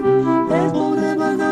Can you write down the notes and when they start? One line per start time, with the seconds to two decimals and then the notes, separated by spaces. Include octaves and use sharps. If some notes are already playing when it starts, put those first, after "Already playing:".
0.01 G4
0.25 E4
0.47 E3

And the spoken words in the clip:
მორება